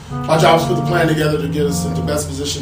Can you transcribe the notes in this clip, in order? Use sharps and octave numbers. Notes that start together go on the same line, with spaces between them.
C#3 B3
D3 A#3
D#3
C#3
D3
D#3
E3
F3 A#3
E3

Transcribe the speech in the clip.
My job is to put the plan together to get us into the best position